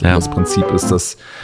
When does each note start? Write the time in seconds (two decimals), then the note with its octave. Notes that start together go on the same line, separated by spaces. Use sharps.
0.21 D3
0.37 B3 G#4
0.50 G4
0.61 B4 C#5
0.82 F#2 A2 C4 F4